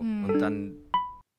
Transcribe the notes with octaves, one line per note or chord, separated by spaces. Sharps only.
A4
D4
B5